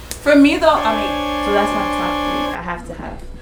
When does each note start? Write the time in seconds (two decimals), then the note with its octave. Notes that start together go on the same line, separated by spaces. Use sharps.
0.77 D4 C5 C#5 G#5